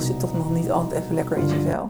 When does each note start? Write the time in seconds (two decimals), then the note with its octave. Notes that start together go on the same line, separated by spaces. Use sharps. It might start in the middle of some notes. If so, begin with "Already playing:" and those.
Already playing: C2 B2 D#4
1.37 G2 D3 F4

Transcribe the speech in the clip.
zit toch nog niet altijd even lekker in zijn vel.